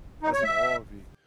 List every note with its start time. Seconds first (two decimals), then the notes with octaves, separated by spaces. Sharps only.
0.23 D#4
0.33 C#5
0.43 E5